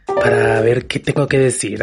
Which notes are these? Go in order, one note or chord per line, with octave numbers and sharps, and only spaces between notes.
G4
D5
G#4